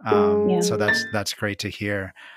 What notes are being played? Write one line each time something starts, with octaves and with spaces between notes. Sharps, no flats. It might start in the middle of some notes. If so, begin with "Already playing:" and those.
G#3
A6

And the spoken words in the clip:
Um, yeah. So that's that's great to hear.